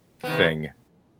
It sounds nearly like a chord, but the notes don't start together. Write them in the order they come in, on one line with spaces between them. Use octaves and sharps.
B3 D#3 C3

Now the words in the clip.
thing.